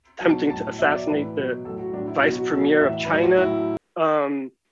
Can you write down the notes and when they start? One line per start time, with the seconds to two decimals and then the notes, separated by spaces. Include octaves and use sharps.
0.20 F#3 A5
0.26 B2
0.50 A2 F#3 A5
0.78 B2 E5
0.82 F#3
0.93 D5
1.07 A2 E3 B4
1.35 B2 F#3
1.65 A2 F#3 A4
1.79 F#4
1.93 A2 F#3 D4
2.08 E4
2.23 B2 F#3 F#4
2.36 F#4
2.51 B2 F#3 A4
2.80 A2 E3 E5
3.04 B4
3.09 A2 D5
3.12 F#3
3.23 F#4
3.37 A2 F#3 E4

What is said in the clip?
attempting to assassinate the vice premier of China. Um,